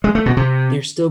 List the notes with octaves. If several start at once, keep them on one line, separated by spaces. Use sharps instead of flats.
G#3
A3
B2
C3